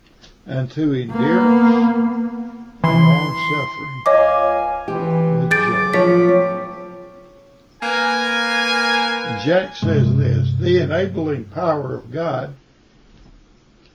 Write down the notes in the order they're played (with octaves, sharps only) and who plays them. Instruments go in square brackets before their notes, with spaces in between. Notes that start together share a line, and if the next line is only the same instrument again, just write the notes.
[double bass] A#3 B3
[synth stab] E3 [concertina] C6
[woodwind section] C#2 F5 G#5 [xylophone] C#5 D#5 D6
[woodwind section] E3 [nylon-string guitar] C4 G4
[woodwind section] F#3 D6 [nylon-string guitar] G#4 [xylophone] G6 A6 D7
[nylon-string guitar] F3 C#5 [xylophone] B6
[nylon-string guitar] C4
[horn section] A#3 A#4 B4 G#5
[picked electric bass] G2 C3 G#3